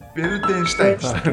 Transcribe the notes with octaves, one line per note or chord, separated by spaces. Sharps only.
G#6
E6
C#7
G3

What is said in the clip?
ベルデンシュタイン。